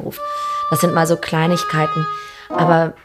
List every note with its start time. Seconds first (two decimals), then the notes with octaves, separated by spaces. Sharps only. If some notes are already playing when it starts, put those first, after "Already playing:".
0.18 D5
1.44 G#4
2.50 F3 B3 D#4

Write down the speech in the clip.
ruft. Das sind mal so Kleinigkeiten. Aber